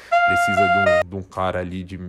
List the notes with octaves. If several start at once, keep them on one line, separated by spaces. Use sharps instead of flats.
F5
F5
D#5